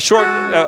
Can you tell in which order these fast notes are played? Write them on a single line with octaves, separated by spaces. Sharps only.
A4 F#4 G#3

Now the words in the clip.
short, uh,